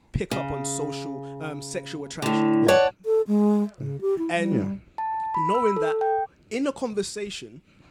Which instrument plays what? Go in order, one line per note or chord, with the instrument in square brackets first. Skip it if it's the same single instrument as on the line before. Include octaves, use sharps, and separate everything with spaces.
[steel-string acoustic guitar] C#3
A2 D3
C#5 D5 F#5 A5
[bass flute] A4
G#3
C#3
G4
E4
G3
[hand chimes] A5
B5
E6
A4
G5